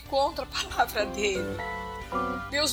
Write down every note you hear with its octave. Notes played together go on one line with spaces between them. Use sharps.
C4 F4 G4
G2 G3 B4
A4 F5 B5 B6
F#3 B3 C4 F5 B5 D6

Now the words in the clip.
contra a palavra dele. Deus